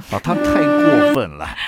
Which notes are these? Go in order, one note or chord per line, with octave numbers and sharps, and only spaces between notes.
D4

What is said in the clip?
他太过分了，